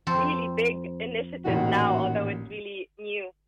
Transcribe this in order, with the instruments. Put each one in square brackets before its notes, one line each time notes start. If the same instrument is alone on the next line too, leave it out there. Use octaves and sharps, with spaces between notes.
[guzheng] F2 A4 C5
[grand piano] A1 A#2 D#3 [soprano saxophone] F#4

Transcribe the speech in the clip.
really big initiative now, although it's really new.